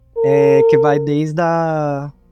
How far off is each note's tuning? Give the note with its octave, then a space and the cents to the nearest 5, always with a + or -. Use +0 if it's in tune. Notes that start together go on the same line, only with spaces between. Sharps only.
A#4 -40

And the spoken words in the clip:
É, que vai desde a